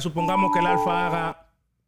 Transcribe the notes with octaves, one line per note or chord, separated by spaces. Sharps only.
D4 A5
B5
D4
A5
A4 G5
C5